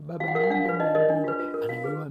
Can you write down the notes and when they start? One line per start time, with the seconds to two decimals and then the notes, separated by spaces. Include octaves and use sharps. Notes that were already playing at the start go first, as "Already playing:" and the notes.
0.20 F4 F5
0.28 F#5
0.35 A#4 F5
0.44 F#5
0.50 D4 F5
0.66 F4 B4
0.80 D#4 D#5
0.95 A#4 D#5
1.10 D4
1.24 F4 B4
1.39 F4
1.54 A#4
1.69 F4 F5
1.84 G#4 B4